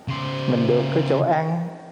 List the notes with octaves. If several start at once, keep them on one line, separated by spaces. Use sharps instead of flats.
C#3 C5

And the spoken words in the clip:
mình được cái chỗ ăn,